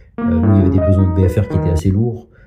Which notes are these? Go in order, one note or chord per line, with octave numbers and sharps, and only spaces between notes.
A#3
A2
C#3
D#5
D#4
B4
D#3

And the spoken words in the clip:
Euh, nous, il y avait des besoins de BFR qui étaient assez lourds.